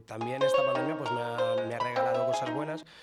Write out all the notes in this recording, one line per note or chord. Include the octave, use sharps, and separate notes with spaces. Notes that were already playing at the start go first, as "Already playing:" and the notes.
G#4
C5
C#5
D#3
A#4
C5
G#3
B5
C4
E5
G#4
D#4